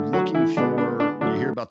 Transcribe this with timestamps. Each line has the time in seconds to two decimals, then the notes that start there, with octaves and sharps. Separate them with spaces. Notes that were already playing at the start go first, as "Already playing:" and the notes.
Already playing: D3 A3
0.13 F#3 F#4
0.35 E3 E4
0.57 D3 G#3 B3 D4
0.78 D4
1.00 D4
1.21 D3 F#3 A3 D4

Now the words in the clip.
looking for when you hear about